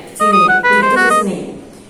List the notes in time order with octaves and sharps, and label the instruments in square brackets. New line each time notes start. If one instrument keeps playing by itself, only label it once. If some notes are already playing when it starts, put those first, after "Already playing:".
[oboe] D#5
D#6
F#5
B4
C5
F#4
D#5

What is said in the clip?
sin ella, 500 días sin ella,